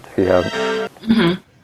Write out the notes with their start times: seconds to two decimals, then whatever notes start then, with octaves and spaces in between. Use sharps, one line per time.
0.15 E5 A#5 G6
0.52 C3 G3 A4 F5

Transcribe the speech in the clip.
the uh, mm-hmm.